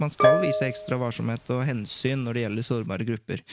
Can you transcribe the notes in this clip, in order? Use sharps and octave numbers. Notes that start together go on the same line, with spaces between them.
G#4 D#5